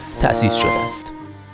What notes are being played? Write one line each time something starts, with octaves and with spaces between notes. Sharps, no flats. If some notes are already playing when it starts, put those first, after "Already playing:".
A#2
C6